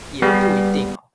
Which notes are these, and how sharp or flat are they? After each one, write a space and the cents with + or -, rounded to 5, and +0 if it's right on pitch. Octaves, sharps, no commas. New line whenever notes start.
G3 +0 B3 -10 G#4 +0